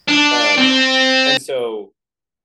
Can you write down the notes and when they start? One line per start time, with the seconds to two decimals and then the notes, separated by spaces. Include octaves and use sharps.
0.08 D4
0.58 C4